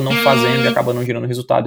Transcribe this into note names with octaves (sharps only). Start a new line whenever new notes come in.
A#3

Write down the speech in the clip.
não fazendo e acaba não gerando resultado.